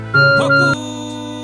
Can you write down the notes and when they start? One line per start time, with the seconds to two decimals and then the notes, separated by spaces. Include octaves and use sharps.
0.14 C#3 F6
0.49 F6